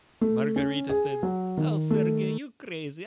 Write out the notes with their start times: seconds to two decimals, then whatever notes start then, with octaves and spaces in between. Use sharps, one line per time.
0.21 A3
0.56 C#4
0.89 G#4
1.23 F#3
1.57 D#3
1.91 A3